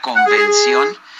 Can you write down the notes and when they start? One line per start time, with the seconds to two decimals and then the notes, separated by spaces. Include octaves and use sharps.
0.16 F#5
0.26 G#4
0.37 G#4
0.47 G#4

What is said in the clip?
convención